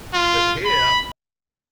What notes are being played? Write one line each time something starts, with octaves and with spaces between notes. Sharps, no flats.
F4
B5